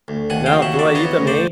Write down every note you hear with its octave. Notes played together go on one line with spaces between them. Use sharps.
D2
D#2 F#5 G#5
F5 G5
F#3
E5 F#5
F#3
D5 E5
B3 C#5 D#5
D2
C5 D5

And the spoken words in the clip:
Não, tô aí também.